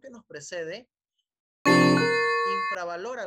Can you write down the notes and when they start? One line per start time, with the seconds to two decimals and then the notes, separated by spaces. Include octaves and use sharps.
1.66 C3 F3 D4 C#6 A6 C7
1.97 A#4 F#6